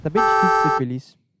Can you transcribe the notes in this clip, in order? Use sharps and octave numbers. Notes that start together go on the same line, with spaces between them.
G4 A4